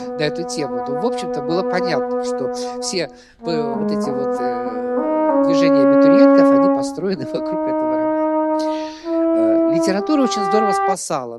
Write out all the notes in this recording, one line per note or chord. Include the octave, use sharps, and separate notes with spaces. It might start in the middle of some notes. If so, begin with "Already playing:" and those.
Already playing: B3
A#3
G#3
B3
B3
B3
D#4
C#4
D#4
E4
G4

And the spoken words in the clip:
на эту тему, но в общем-то было понятно, что все вот эти вот э, движения абитуриентов, они построены вокруг этого романа. Э, литература очень здорово спасала